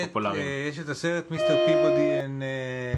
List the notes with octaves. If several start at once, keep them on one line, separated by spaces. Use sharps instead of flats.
F4 D#5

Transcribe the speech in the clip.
פופולריים. יש את הסרט מיסטר פיבודי אין...